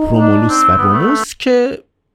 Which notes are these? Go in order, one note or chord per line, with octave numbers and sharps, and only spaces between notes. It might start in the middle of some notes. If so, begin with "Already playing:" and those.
Already playing: D#4
D4
C4
B3
A3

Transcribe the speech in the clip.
رومولوس و روموس که